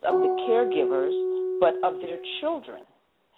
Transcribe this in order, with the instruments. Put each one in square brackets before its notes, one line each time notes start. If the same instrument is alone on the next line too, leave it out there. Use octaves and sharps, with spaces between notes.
[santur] F#4 C#6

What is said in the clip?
of the caregivers, but of their children.